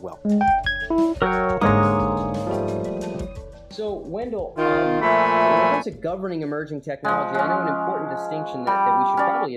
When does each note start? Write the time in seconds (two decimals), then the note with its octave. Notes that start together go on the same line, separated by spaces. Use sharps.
0.25 G#3
0.41 G5
0.66 G#6
0.90 E4
1.22 F#3 A#4 C#5 G5 F6
1.61 G#2 D3 G#3 A#3 C#5 D#6
2.46 F3 G3 A3
4.57 D#3 F4
5.02 A#2 F3 A3 E5 G#5 B5
7.05 F3 G#3
7.34 G#3 C#4
8.67 G3
9.17 C#4 D5